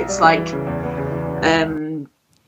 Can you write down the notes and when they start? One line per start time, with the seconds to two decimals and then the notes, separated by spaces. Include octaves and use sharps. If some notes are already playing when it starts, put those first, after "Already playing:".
Already playing: B1
0.08 G3
0.23 E3
0.38 E3
0.52 C#3
0.67 E2
0.83 B3
0.97 C#3
1.12 E3
1.27 C#3
1.41 C#2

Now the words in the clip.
It's like um,